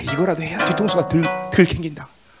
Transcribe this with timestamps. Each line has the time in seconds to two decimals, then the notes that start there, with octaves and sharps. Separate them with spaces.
0.07 A#3 E5
0.59 D#3 B3 C4 E4 F4 D5
0.88 F#3
1.23 F#3 B4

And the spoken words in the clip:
이거라도 해야 뒤통수가 덜, 덜 캥긴다.